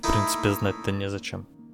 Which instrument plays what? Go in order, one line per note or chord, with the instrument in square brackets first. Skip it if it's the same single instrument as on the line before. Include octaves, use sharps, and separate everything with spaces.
[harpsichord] A3 D#4 E4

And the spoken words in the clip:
принципе знать-то незачем.